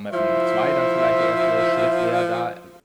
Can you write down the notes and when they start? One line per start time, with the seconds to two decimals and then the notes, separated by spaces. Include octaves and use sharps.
0.13 F3 E4 C5 E5